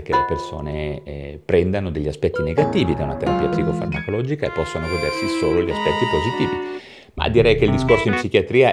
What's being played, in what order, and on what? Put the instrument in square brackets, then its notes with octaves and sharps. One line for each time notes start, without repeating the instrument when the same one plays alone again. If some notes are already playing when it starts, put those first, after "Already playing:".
[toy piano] F4 C5 D#5 F#5 B5
[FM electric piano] B4 F6
[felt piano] A1 E2 C#3 [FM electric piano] C#5 G#5
[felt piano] C#2 F#3 [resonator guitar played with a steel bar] F4
[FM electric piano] E3 G#3 [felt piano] B4
[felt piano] G#6 C#7 D#7
[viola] F4
[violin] C5 D7
[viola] E4
[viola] G#3 D#5 [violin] A#5 B5
[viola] D4 F#4
[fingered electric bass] D#2
D#1 B2 D#3
[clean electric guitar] C3
E4
B3 F#4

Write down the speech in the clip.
che le persone eh, prendano degli aspetti negativi da una terapia psicofarmacologica e possano godersi solo gli aspetti positivi. Ma direi che il discorso in psichiatria